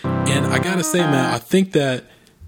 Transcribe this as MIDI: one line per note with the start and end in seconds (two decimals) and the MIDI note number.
0.04 0.63 43
0.04 0.63 48
0.04 0.63 52
0.64 0.78 53
0.82 0.94 63
0.99 1.34 53
0.99 1.34 63
0.99 1.34 79
0.99 1.34 80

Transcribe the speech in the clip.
And I gotta say, man, I think that